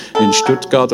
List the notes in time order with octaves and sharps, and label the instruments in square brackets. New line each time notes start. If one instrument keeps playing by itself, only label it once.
[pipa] A4
F#3